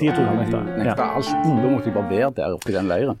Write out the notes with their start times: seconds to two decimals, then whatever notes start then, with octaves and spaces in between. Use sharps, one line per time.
0.07 F3 F#5
0.37 F3
0.67 C#4
0.97 A3
1.26 D3 G5
1.57 C#4
1.86 A#3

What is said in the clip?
De er totalnekter, De, nekta ja. alt. Da måtte de bare være der oppe i den leiren.